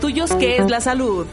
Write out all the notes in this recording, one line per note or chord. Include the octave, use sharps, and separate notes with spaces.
F#3
G3